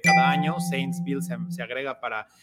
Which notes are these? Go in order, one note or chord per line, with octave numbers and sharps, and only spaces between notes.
E3 F3 G5 B6 D7